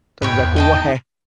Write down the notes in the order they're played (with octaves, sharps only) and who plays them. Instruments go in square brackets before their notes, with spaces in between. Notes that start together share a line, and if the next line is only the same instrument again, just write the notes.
[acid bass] G#2 [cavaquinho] B4 C#5 G5
[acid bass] E2
[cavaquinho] D#5 G5 A5
[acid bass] D#4